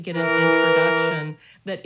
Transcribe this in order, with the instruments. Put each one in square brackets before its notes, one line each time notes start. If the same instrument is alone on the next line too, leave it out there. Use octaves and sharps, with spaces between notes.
[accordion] E3 [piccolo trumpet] A#4